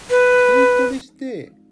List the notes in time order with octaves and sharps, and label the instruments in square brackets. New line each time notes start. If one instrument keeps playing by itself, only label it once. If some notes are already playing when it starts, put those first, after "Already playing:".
[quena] B4